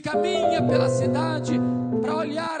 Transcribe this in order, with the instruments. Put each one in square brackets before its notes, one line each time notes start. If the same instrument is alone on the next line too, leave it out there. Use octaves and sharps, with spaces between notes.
[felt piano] G#3 D5 F5
E5
D5 F5
B2
C5
B4
B2
B3
A3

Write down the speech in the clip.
caminha pela cidade para olhar